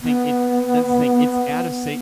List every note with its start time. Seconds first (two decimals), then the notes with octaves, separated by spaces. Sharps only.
0.02 B3